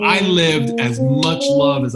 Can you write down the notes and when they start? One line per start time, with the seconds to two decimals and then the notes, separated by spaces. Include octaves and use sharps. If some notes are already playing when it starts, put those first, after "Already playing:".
Already playing: G#3
0.57 A#3
0.97 C4
1.39 C#4